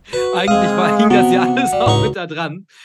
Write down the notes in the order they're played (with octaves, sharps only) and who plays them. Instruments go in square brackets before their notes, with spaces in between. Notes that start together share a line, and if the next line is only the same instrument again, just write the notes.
[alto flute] F#4 [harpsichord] B4
[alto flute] G#3 [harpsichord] C4 D#6 [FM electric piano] F5
[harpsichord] C3 [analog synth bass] B3 [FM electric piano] F#4 [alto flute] F#5
[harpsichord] G3
[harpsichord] C#2 D#4 C#6 [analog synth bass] A2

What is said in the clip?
Eigentlich war, hing das ja alles auch mit da dran.